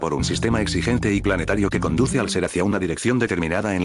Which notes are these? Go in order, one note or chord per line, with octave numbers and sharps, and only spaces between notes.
D#2 C3 F3
A1 E2 E3 D4
F#1
B1 G#2 F3 C4
G3